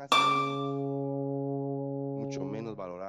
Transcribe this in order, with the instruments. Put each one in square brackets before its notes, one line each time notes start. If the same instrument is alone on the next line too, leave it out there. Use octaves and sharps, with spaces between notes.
[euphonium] C#3 [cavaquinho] D6